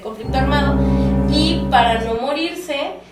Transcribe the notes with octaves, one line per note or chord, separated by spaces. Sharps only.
C2 C#3